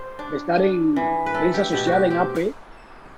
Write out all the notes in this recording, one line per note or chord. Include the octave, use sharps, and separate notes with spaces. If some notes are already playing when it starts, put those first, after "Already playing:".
Already playing: C5
D4
D4
E3
B4
A3 A4
G4
B2 G4
F#4
G4
C4 G4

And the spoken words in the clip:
de estar en prensa asociada en AP